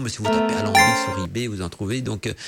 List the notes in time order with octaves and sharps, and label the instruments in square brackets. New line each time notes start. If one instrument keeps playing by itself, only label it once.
[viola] A3 B3 [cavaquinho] A#4 E5
[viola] C#4 [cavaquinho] A#4 C5 [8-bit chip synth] G5 A6 C7